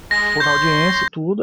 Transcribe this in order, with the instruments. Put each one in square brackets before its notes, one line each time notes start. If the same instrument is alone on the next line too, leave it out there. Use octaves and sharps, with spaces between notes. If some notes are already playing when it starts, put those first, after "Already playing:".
[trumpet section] G#3 [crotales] A#6
[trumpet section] C#5 C6 [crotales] G6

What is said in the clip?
foi na audiência e tudo.